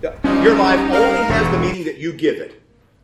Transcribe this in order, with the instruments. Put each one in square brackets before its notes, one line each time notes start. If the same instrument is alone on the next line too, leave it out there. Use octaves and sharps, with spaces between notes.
[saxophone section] F3 G#3 [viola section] G3 D#4 G4 [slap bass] C#4
[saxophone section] A#4 F5
[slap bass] E1 [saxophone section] D3 E3 F#3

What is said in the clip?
your life only has the meaning that you give it.